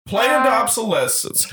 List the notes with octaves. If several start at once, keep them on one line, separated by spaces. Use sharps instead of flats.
C4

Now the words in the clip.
planned obsolescence.